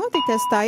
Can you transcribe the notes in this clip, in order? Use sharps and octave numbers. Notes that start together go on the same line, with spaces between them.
B5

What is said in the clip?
notikties. Tā